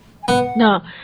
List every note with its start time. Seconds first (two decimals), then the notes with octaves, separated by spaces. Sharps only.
0.23 G#5
0.28 B3 F#5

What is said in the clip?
那